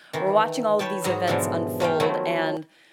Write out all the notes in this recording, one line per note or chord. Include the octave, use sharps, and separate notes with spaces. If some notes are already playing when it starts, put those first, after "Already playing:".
D#3 E3
B4 C#5 G5 A5
G#2 F#3 D#5 A#5
G#2 B2 D3 E3 F3
E2 A3 F5 G5
D#3 F3 F#3 A3 E4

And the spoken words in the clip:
we're watching all of these events unfold, and